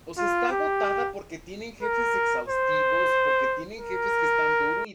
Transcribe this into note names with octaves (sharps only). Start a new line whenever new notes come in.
F4
G4
A#4
C5
A#4